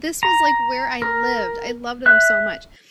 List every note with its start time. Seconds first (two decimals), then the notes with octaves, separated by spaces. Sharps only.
0.23 A#5
1.02 A#4
2.06 E5 F#6